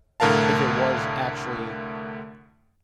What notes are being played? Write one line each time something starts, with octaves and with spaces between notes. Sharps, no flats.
C2 A2 D3 A#4 F5 A5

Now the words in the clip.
if it was actually